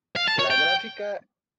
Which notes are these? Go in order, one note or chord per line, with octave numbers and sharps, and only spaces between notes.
F5
A5
C#5
G5